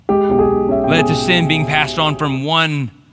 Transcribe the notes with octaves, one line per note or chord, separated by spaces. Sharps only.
G#3 G4
B1 G4
G#4
B1
C#4 E5
B2 G5
G#4 G#5
B2